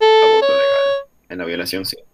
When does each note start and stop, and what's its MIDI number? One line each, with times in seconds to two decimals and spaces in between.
0.02 0.39 69
0.42 0.97 73